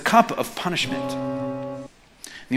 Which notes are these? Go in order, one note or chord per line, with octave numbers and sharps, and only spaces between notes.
C3 C#4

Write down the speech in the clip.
cup of punishment. In